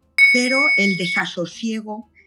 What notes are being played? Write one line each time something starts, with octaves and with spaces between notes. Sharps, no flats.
C#7